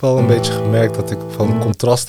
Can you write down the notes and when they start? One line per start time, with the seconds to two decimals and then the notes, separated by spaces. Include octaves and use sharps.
0.18 A2 E3 A3 E4 G4
1.43 A#2 A3 E4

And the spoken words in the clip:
wel een beetje gemerkt dat ik van contrast